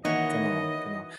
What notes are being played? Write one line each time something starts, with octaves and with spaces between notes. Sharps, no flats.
D#3 E3 A#3 D#4 F#4 C#5 D#5